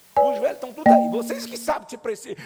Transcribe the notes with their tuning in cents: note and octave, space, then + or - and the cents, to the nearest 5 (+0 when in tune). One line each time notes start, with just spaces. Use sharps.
B4 +25 D5 -35 G#5 +0
A#3 +0 D#5 -45 G5 +0